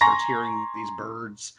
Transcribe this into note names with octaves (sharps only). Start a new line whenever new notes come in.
G#5 A#5 C6 C#6 A#6